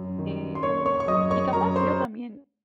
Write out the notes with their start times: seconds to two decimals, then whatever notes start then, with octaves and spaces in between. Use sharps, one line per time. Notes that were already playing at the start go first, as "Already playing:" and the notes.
Already playing: F#2
0.18 D#3
0.55 C6
0.63 A#3 C#5 C#6
0.86 C#5 C#6
1.00 C#6
1.08 F#2 D#5 D#6
1.31 C#5 C#6
1.53 F#2 A#4 A#5
1.76 C5 C6